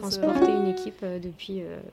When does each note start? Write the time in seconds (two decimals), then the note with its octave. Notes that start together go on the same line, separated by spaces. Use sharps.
0.23 D#4
0.29 F4
0.35 C#4
0.42 F#4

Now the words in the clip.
Transporter une équipe depuis